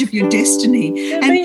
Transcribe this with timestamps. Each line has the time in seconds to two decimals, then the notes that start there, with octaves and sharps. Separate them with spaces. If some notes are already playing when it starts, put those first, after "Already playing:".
0.20 D4 G4 B4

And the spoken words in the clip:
of your destiny. Yeah, be